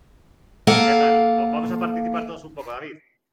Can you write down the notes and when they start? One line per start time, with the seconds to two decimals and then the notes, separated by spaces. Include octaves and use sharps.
0.67 A#3 A4 F5 F#5